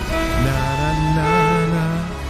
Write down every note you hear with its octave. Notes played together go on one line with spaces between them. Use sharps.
E4
A5
A4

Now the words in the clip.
Na na na na,